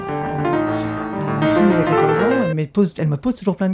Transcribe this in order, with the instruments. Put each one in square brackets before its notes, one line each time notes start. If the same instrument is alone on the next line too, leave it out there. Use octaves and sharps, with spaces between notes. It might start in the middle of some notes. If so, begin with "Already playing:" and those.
Already playing: [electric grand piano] G4
D3
D3
D3
F4
A1 D#4
A2
A1
A2
G3
A2
A#1 D#4
F3 F4
A#1 D#4
A#1 F4
A4
A#1 G4
A4
A#2 A#4
C5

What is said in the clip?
à- à ma fille de 14 ans, elle me, pose, elle me pose toujours plein de